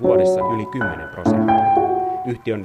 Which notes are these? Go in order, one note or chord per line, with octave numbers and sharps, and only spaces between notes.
F#3
B5
F#6
A2
G5
F#4